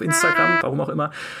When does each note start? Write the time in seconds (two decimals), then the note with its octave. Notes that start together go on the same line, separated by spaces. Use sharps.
0.09 E4
0.20 F4
0.35 E4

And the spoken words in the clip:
Instagram, warum auch immer.